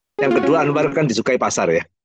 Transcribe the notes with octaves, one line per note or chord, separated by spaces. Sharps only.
G#4
F#4
F4
F#4
C#4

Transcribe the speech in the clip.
yang kedua Anwar kan disukai pasar ya,